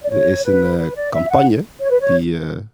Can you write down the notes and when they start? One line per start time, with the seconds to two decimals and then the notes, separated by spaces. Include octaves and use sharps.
0.03 D5
0.10 C#5
0.44 B4
0.78 B4
0.95 D5
1.12 E5
1.29 F#5
1.80 C#5
1.90 B4
2.00 C#5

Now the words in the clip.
Er is een campagne die